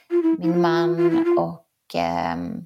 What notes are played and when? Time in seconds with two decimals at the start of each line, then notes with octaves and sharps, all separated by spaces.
0.11 F4
0.23 E4
0.43 E4
0.54 F4
0.97 F4
1.10 E4
1.25 F4